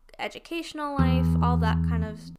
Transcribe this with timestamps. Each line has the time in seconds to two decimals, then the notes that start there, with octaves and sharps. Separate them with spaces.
0.99 E2